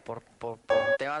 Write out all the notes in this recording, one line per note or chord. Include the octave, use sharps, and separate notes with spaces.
C#5